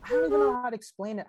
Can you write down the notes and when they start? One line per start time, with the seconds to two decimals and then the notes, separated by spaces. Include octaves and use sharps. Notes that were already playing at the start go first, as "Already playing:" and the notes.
0.11 B4
0.30 G#4